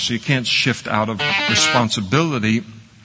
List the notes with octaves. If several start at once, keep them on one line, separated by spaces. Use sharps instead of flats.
D3
G3
D4
G#3
D#3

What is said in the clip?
So you can't shift out of responsibility